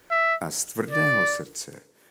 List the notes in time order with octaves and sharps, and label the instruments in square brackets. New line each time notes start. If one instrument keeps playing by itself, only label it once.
[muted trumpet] E5
D5